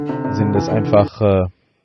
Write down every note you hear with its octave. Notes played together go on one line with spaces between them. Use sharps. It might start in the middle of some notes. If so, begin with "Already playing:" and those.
Already playing: D3
C3
C3
D3
E3
D3
D3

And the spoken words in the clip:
Sind es einfach äh,